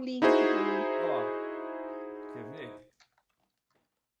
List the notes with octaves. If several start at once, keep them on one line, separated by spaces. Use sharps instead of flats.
D#4 E4 F#4 G#4 C5